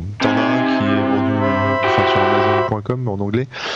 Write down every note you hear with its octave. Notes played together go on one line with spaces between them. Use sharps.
C3 D#4 G#5
C4 E4
C5 E5 B5
F#4 G4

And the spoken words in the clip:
t'en as un qui est vendu, enfin sur Amazon.com en anglais,